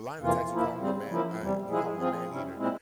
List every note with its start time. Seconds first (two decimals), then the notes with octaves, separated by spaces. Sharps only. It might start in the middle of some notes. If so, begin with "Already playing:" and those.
0.21 F2 C3 E3 A#3 F4
0.51 F3 A#3 E4
0.79 C#3 G3 C4
1.09 C#3 F3 A#3 E4
1.39 E2 C3 G3
1.68 F3 G#3 E4 G#4
1.98 F3 C4 F4 G#4
2.27 C3 G3 C#4 E4
2.57 A#2 G#3 C4 E4